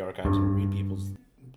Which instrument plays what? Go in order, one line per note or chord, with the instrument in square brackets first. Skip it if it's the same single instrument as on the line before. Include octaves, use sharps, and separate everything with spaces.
[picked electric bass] G2